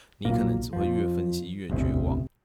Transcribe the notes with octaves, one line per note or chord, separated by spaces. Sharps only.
B1 A#2 A#3
F2 F3
E1 A1 D2 C3